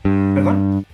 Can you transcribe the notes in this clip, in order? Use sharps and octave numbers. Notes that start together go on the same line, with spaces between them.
G2